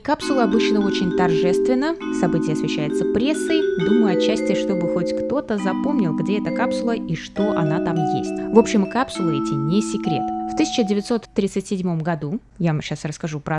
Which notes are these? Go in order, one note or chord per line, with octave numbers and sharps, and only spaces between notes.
A3 C4 D#4 F#4
G4
F#4
G4
A3 C4 D#4 F#4
G4
F#4
G4
F#4
A3 D#4 F#4 G4
B4
C5
C5
G3 B3 D#4
C5
G3 D#4 F#4 D#5
E5
F#5
E5
E5
E5
A3 E4
F#5